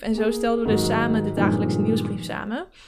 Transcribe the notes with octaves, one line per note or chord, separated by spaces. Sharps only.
A#3 G#4
G#2 D#3 F#3
G2 A#2 D#3 F3 G#3